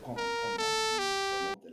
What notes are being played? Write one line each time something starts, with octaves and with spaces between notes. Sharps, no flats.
A#4
A4
G4